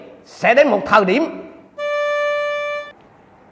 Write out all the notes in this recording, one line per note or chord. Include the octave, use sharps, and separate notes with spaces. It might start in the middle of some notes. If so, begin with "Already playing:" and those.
D5